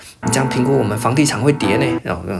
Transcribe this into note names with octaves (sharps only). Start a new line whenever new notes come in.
C2 B2 A3
F2 E3 B3 E4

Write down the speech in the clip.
你这样评估我们房地产会跌呢，然后